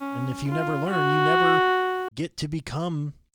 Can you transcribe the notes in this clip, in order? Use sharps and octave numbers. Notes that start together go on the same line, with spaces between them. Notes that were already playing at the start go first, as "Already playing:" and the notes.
Already playing: C#4
F4
F#4